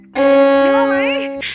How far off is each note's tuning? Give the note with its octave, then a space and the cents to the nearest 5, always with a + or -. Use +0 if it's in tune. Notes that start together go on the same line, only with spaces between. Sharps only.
C#4 -10